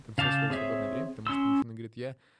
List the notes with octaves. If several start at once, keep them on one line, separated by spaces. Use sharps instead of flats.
C#3 F5 A5 D6 G6
C4 G#4 C#5 E5
C#4 C6 E6